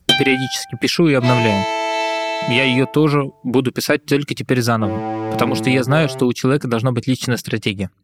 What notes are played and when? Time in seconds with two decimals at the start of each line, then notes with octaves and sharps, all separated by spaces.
0.09 G5
1.21 E4 A4
4.78 A2
5.85 C3